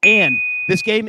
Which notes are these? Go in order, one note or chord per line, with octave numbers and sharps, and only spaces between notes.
D#7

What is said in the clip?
and this game